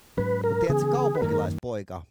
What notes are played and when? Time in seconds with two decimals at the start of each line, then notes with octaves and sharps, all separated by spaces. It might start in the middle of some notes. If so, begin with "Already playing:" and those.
0.17 G#2 F#3 C#4 B4
0.44 A#4
0.69 C#3 E3 B3 G#4
1.15 B4
1.22 F#2 D#3 A#3 A#4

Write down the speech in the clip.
kun tiedät, se kaupunkilaispoika